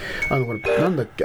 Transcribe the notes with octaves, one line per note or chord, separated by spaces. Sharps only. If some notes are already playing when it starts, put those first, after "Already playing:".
C#7
G4 A#4 D5 D#7